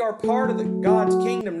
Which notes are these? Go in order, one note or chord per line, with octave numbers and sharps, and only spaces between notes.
A3 A4
F#3
F#3
F#3 F#4
F#3 F#4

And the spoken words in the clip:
are part of the, God's kingdom